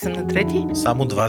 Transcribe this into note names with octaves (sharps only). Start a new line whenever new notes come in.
F2 G#4
F#4
D3 E4
D#4
C2 D#4
C3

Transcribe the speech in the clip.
съм на трети. Само два